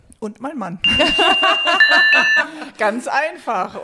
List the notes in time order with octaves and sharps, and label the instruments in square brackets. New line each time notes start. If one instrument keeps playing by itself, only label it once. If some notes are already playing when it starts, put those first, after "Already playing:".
[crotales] F7
A6
E7